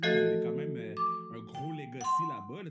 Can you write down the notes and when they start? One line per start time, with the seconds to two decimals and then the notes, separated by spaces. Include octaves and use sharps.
0.03 E3 F3 A3 F#4 A4 D#5
0.97 D6
1.55 G5
2.01 F#5 C6